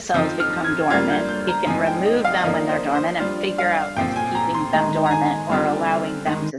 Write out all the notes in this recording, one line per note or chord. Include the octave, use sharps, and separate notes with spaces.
F3 C4 D#4 G6
F6
G#6
G3 A#3 D4 F4 G#6
G6
G6
A#5
F3 G#3 C4 D#4 G#5
G5
D#5
F5
F3 A#3 D4 D#5
C5
C5
G3 D4 F4
F5
A#2 F3 C4 G5
G#5
A#5
C6
D#3 G#3 D#4 A#5
A#5
G#5
D3 G3 C4 F4
D#3 G#3 D#4